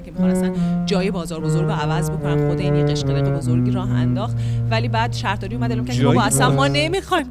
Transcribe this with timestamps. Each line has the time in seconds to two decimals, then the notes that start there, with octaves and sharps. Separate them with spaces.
0.17 F#3
0.59 F3
1.40 D#3
1.80 D#3
2.22 D3
2.63 D3
3.05 C#3
3.45 B2
3.86 B2
4.27 A#2
5.50 B2
5.91 B2
6.32 C#3